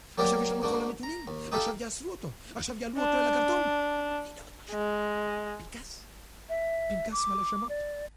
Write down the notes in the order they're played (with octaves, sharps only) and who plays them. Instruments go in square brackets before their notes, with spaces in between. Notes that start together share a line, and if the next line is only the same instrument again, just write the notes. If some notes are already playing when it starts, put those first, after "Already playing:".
[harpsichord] F#3 A#3 G4 A#4 D5
G#2 A#3 D4 F#4
A#5
D#2
D#4 G4 A4 E5 F5
[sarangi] D4
G#3
[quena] E5
D6
D5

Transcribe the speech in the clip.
עכשיו יש לנו כל הנתונים. עכשיו יאסרו אותו. עכשיו יעלו אותו אל הגרדום. והנה עוד משהו. פנקס. פנקס מלא שמות.